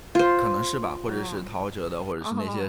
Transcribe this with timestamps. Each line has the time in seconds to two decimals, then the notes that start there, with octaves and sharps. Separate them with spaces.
0.15 F4 C5